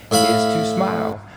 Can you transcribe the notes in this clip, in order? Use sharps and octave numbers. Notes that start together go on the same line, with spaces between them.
A2 E5 F5 B5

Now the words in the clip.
is to smile.